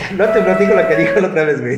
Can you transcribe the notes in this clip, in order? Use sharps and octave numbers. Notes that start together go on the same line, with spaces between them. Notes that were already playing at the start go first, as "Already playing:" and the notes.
E5
C#5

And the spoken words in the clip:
No te platico lo que dijo la otra vez, güey.